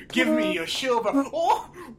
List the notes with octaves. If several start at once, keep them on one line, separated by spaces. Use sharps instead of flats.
E4
D#4
C#4